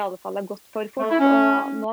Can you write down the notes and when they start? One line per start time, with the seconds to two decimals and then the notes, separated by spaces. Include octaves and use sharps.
0.99 A3
1.09 E4
1.19 C#4